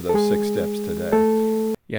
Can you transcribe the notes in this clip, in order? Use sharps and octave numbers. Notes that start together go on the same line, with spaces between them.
A4
G#3 G#4
A3 A4